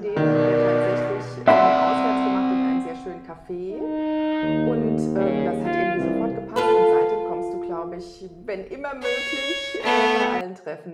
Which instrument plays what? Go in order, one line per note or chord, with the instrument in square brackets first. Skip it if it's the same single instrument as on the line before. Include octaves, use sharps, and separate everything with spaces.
[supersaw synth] B2 [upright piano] D#3 [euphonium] A#4 [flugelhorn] D5
[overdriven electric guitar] C4 D5 [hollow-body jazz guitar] E5 B5 [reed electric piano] F#5 C6 E6
[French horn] D#4
[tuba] D#2
[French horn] C#3
F4
[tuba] C2 [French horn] E3
[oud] F4 A4 B4
[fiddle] C#5
A3 B3